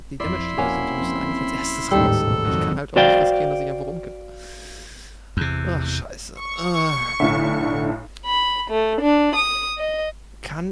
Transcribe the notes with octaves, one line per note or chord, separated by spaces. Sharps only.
F2 E4 D5 B5 C6
F2 A#3 C4 C#4 F#4
A1 D#2 G#2 G3 D#4 A4
G#1 F2 D#3 F#3
F#4 C5 D5 F5 G5
E2 C3
C#6
B1 A2 D3 E5
B5
A3
D4
D#6
D#5